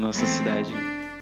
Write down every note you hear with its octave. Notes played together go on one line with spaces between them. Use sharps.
E3 F#3 G#3 A3 B3 C4
D4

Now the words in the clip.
nossa cidade. Né?